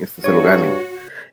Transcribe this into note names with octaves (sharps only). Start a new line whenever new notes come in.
G2 F#4 C#5 C#6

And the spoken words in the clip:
este, se lo ganen.